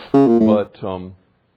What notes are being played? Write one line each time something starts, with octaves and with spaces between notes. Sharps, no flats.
C#3
A#2
A2